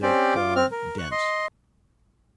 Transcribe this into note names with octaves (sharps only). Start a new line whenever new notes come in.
C4 C#4 G4 C5 D5
F4 D6
C4 F6
A#4
C#6 F#6
D#5 C6